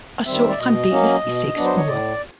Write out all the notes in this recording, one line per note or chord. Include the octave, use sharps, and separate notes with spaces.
D#3 G3 C4 E5
D5
B2 D#5
F#3 A#3 C#4
B2
F#3 B3 D4
C5
C#5
A2 D5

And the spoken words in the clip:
og så fremdeles i 6 uger.